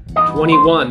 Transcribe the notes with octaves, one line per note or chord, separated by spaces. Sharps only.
E3 B3 D#4 D#5
C5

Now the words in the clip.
21.